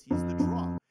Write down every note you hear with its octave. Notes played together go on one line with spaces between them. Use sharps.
F2
F2